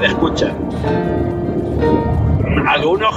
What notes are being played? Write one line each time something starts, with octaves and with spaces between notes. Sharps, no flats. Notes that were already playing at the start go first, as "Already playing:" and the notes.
Already playing: D#3 G3 A#3 D4
F3 A3 D#4 A4
A#3 D#4 A#4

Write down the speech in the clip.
de escucha. Algunos,